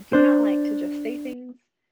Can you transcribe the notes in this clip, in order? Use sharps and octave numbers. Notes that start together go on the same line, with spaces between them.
D4 C5